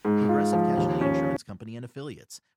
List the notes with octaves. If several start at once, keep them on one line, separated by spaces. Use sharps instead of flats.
G#2
F4
F3
D#2
C#4